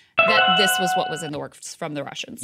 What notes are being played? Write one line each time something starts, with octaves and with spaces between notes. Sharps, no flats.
E5
C5
F#5